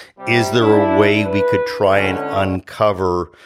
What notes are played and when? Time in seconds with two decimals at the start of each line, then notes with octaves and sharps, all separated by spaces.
0.18 C3 G3
0.59 D4 E4
1.23 B4
1.85 C#2 D3 C#4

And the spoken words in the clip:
Is there a way we could try and uncover